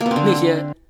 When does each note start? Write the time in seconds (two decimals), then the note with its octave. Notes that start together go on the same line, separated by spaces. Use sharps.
0.01 A#3
0.06 B3
0.11 C4
0.16 D3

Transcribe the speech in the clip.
那些